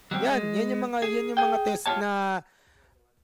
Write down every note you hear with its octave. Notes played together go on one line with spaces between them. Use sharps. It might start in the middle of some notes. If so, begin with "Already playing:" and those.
F#3 G3 C4
G#3
G#4
G#4 G5
F4 G4 C#5 A5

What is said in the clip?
'Yan, 'yan yung mga 'yan yung mga test na